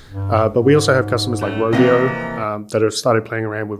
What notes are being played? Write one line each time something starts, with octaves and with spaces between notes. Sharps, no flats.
G2
G#2
F#2 A3
C3 E3 F3 A#3 C4 D#5